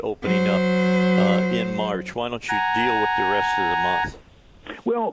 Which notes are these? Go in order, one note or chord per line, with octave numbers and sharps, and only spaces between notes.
F#3 C5
F#5 G#5 A#5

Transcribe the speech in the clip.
opening up uh, in March. Why don't you deal with the rest of the month? Well,